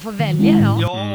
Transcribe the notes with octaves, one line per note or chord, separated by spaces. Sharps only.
D#3
G#3 C#4 E4
A2